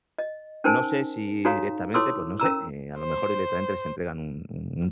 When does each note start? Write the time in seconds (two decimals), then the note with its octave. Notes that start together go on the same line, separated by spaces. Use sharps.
0.19 D#5
0.64 C#4 D#4 A#4 C5 G#5 A5
1.45 D#4 F#4 A4 C#5 F5 A#5
1.94 E4 A4 C#5 C6 D6 E6
2.40 C#4 A#4 A#5 E6
2.99 C5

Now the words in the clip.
no sé si directamente, pues no sé, eh, a lo mejor directamente les entregan un,